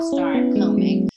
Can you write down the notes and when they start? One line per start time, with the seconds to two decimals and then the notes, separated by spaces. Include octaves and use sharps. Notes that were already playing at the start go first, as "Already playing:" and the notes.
Already playing: E4
0.13 C#4
0.34 B3
0.56 G#3
0.78 F#3